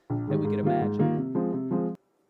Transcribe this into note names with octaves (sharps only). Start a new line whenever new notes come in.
A#1
G#2 D#3 G3
G#2
D#3 G3 A#3 F4
G#2
D#3 G3 A#3 F4
C3
F3 G#3 C4
C3
F3 G#3 C4